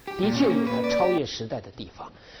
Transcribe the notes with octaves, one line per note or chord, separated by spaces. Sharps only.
G4
A#2
C#4
A#3
B4
D5
G4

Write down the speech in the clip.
的确有它超越时代的地方。